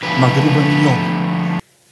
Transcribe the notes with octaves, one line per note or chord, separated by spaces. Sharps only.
D3 F3 A3 B4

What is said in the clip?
na grube miliony.